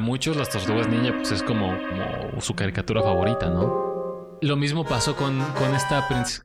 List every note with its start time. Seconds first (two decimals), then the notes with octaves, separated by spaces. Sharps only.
0.32 C5 C#5 D#5
0.66 C4 D#4 E4
2.54 F3
2.95 G4 C#5
3.23 D#5
3.45 F3 F#3
3.61 G4 G#4 C5
4.85 G#3 A#4
5.14 F3
5.38 D#3 C4
5.54 G3 G#3 D4
5.72 G5 B5
6.10 F#3 F#5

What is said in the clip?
muchos las tortugas ninja pues es como, como su caricatura favorita, ¿no? Lo mismo pasó con, con esta princesa.